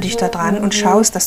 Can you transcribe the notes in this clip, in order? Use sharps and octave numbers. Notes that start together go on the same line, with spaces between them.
A#3
G#3
G#3